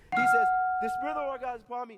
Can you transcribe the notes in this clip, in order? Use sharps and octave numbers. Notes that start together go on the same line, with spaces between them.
F#5 F6